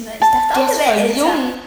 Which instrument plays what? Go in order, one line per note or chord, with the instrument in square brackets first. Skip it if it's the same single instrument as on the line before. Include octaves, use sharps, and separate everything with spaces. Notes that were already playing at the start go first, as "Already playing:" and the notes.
[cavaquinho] A5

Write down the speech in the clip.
ne? Ich dachte Der auch, ist der wäre voll älter. jung.